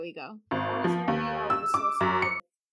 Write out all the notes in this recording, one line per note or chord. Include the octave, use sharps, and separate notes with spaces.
G#1
F3
D#2
E6
D6
F#2
C#7